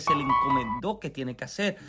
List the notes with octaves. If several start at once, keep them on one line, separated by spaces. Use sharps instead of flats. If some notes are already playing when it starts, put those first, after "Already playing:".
C#6
B5
B5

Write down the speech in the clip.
se le encomendó que tiene que hacer.